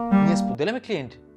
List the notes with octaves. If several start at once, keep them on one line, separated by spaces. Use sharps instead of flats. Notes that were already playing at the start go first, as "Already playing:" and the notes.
Already playing: A#3
G3